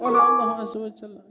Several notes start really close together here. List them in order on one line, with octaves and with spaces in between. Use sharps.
C#6 A#4 D6 G#5